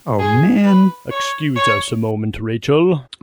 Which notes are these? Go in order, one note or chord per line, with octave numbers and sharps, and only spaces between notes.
G#4
B4
C#5
C#5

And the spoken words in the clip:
Oh, man. Excuse us a moment, Rachel.